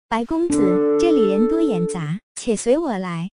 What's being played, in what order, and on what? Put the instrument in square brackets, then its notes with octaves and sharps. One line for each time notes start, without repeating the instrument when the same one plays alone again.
[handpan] D4 [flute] A4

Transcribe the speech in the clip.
白公子，这里人多眼杂，且随我来。